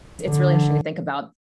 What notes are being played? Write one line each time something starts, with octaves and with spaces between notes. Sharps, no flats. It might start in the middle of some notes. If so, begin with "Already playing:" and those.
D3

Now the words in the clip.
It's really interesting to think about.